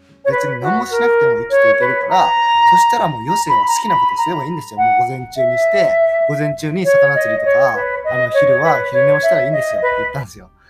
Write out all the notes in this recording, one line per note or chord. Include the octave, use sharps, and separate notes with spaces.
C#5
B4
F#4
A#4
C#5
B4
A#5
A#5
B5
A#5
B5
A#5
F#5
E5
C#5
D#5
C#5
B4
D#5
C#5
B4
C#5
E5
D#5
B4